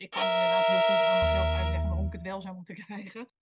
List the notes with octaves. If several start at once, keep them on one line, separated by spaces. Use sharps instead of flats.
A#4 E5
D#2